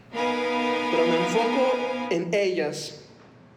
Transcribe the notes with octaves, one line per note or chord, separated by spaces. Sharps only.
B3 D#4 A#4 B4 F5 G#5